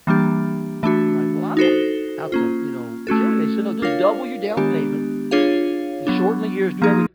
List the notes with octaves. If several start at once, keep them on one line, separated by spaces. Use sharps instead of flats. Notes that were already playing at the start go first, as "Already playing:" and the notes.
E3 G3 A#3 D4 G4
E3 A3 D4 F#4
D#4 F#4 A4 C5
A#3 C#4 F4
A3 C#4 F#4 A4
D4 F4 A#4 C#5 F5
D#3 G#3 B3 D4 G4
D4 F4 G#4 C#5 F5
F#3 B3 D4
F3 A#3 D#4 G#4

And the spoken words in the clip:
I'm like, "Well, I'm out to you know kill you." He said, "No, just double your down payment, and shorten the years. Do everything.